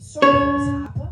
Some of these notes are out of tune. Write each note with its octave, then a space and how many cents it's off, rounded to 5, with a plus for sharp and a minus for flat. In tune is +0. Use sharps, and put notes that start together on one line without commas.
C#4 +45 C#5 +0